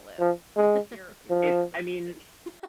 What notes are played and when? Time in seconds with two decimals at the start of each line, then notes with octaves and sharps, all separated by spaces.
0.20 F3
0.57 G#3
1.30 F3